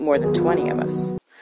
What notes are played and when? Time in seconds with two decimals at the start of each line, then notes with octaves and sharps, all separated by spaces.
0.13 D#3 F#3 B3 A#4
0.24 G#4
0.35 F4
0.46 F#4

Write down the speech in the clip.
more than 20 of us.